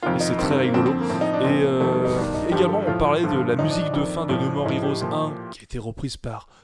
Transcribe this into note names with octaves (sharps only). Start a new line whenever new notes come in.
F2 C3 D#3 F4
D#4
G2 D#3 C4
C4
A#3
F2 D3 F3 C4
C4
A#3
A2 F3 C4
D#4
D4
A#2 F3 C4
F2 D#3 A3
G3
D#4
G2 D#3 D4
D#4
G2 D3 F3 G4
A4
A2 F3 F4
G2 D3 F3
A2 F3 D#4
D4
D4
F2 D#3
A2 F3
A2 F3 D#4
G4
A#2 F3